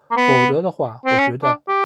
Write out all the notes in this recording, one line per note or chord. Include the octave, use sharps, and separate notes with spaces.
A#3
B3
C4
C#4
D4
G4